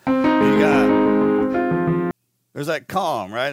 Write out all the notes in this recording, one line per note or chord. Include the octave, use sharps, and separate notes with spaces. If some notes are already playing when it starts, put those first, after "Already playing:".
C4
D#4
G#3
G#3
C4
D#4
G#3
G#3
C4
F4
F3
F3